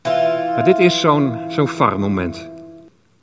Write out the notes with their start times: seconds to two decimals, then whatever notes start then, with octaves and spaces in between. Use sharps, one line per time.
0.05 E3 F4